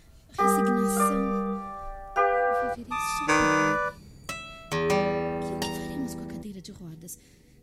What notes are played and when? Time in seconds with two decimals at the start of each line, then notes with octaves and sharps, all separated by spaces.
0.38 G3 G4 A#4 D#6
0.96 D5 F5
2.16 G4 B4 F5 G5
2.91 A5 D6 D#6
3.28 D#3 B4 D5
4.29 E5
4.72 E2
4.90 G3
5.62 A#5